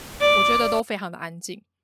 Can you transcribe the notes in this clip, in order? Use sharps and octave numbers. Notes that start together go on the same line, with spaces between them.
D5